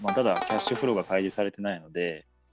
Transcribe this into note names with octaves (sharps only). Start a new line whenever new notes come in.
G4
G4
F#4
C4
G3
G#3
A3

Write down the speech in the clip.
まあ、ただ、キャッシュフローが開示されてないので、